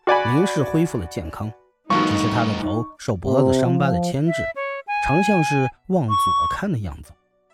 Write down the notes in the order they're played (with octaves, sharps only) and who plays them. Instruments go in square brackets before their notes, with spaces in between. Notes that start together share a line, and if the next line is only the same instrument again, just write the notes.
[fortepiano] F#4 D5 G#5 B5
[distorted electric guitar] G2 A3 [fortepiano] B2 D#3 F3 [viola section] D#4 [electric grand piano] C#6
[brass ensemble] C3
F3
[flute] E5
C#5
G#5
C#6